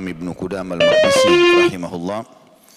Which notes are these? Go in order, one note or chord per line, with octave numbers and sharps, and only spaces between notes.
D5
D#5
C#5
C5
F4